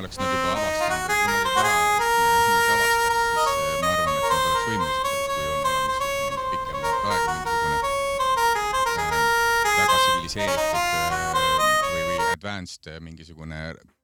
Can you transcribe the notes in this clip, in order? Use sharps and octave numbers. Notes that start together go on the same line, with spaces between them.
C4
D#4
F4
F#4
G#4
A#4
C5
F#4
G#4
A#4
A#4
D#5
C#5
D#5
C#5
A#4
C5
A#4
C5
C#5
C#5
C5
C5
C#5
C#5
C5
C5
C#5
A#4
C5
A#4
F#4
A#4
C#5
C5
A#4
G#4
C5
A#4
G#4
A#4
G#4
C5
D#4
C#4
D#4
F4
F#4
C5
D#5
C#5
A#4